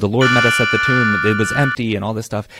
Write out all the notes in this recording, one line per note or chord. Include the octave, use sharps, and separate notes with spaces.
D6 F6 F#6 A6 D7 F#7